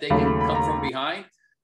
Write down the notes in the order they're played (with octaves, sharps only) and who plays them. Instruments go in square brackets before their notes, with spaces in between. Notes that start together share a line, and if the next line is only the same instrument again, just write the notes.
[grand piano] D#2 C#3 F#3 A3 B5
B5
B5
A#5